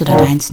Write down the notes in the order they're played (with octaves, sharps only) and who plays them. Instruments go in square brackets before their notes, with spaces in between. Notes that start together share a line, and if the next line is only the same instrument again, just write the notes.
[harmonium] A#2
F#3
D#3
F#2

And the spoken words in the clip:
oder deins